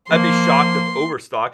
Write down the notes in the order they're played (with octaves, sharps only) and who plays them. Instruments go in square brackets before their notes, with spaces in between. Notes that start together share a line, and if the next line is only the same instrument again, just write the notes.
[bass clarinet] F3 [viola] A#3 [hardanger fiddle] C6